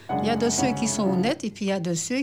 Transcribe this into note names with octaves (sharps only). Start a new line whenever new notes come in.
F#2 C#3 G#3 D4 F#5
D2 C#3 G#3 C#4 F#5
C#3 F3